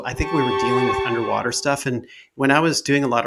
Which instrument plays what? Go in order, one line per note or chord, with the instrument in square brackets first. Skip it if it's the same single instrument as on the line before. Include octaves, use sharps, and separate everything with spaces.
[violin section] G4 A5 C#6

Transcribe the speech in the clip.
I think we were dealing with underwater stuff, and when I was doing a lot